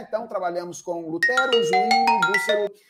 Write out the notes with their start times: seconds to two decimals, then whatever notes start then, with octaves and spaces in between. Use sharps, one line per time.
1.23 A#6
1.37 F6
1.53 A#4
1.73 F#5
1.91 G5
2.07 A#5
2.22 F6
2.34 B6
2.49 D#5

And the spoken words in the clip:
Então trabalhamos com Lutero, Zwinglio, Búcero